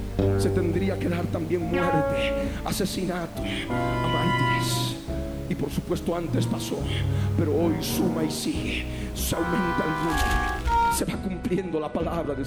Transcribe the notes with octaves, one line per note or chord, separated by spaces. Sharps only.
G2
C#4
B2 F4 B5
A#2 E3
G2 C#3
F#1 D2 G#2 F#3 G3
D#2 C3 B3
E4 F4 G4 B4
A#3 F#4 G4 G#5
A#4